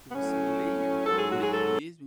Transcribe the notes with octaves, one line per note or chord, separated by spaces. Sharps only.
B3
A2 F#3 C#4
G#2 F#3 A4
G#4
F#4
G#4
A4